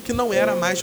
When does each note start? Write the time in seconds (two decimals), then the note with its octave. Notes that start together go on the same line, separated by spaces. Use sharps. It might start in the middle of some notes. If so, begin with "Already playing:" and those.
Already playing: F3 C4 D#4
0.32 C3 F3 A#3 C5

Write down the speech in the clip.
que não era mais